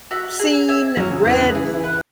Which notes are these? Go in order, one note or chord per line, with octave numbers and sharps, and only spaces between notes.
F#4 E5
G#4
E5 G#5
F#2 F#3 C#4
C#3
E2 E3 E4 B4
C#3
E3 E4 G#4
E3 E4
B4 F#5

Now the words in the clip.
seen and read